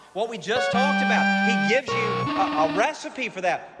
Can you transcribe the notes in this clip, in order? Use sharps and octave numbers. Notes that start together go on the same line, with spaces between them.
C#5 F#5
G3 G5
B1 A#4 C#6
D4 D#4